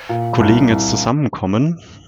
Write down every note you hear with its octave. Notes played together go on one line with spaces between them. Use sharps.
A#2
C2
C2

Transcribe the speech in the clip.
Kollegen jetzt zusammenkommen,